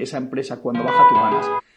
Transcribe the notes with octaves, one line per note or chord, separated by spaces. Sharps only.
F3
B4
A2
G#4